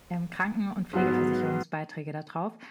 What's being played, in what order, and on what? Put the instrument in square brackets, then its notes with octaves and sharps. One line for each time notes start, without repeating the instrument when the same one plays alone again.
[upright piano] G#2 F#3 B3